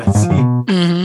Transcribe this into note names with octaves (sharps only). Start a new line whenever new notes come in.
G2
G#2
F3
F#2
B2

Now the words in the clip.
that scene? Mm-hmm.